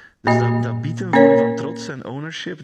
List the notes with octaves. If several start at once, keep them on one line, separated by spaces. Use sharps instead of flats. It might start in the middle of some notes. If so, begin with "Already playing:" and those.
A#2 A#3 F#4 D#5
A#3 C#4 A#4 C#5